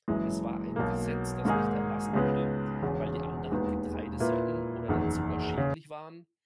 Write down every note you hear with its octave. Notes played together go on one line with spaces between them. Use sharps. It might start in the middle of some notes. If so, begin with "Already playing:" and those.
F#1 F#2 E3 G#3
B1 B2 A#3
G#2 D#3 A#3 D#4 G#4
C#2 C#3 G#3 B3
E1 E2 C#3
E1 D#2 D#3 G#3 B3
A#2 A#3 E4 B4
F#1 E2 D#3
C#3